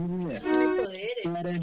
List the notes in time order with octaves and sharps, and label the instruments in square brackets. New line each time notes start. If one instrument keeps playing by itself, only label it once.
[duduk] D#4 [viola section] F#4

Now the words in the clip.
darme poderes.